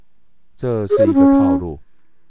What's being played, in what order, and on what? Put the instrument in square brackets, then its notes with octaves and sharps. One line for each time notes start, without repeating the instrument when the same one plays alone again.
[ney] G#4
C#5
E4
C#4